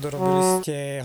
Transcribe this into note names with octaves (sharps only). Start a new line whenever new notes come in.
F#3